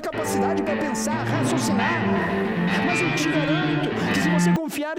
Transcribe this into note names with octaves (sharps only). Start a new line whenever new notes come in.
A2
G2
A2
A#2
D3
C3
A#2
A2
G2
A2
A#2
G2
F2
G2
A2
F2
G2
A2
C3
D#3
D3
D#3
D#3
D3
A2
F2
G2
F3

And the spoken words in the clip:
capacidade para pensar, raciocinar. Mas eu te garanto que se você confiar